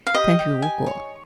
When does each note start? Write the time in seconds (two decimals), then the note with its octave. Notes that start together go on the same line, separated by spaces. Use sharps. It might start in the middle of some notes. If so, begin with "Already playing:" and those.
0.07 F5
0.14 G4 D#5
0.39 G4
0.62 G#5
0.86 C#5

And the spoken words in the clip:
但是如果